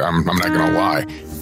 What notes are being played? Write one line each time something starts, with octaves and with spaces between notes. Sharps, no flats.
D#4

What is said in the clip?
I'm, I'm not going to lie.